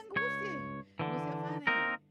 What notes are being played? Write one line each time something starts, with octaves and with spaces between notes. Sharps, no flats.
C#2 C#5
D3 E3
A#3 C4 D#4 A#4